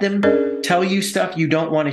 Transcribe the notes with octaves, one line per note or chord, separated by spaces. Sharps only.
C#4 D4 G#4 A#4 D5 D#5